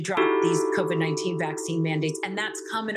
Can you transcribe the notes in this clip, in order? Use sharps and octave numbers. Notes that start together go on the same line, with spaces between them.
D#4 E4 F#4 G4 A4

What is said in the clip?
drop these COVID 19 vaccine mandates. And that's come in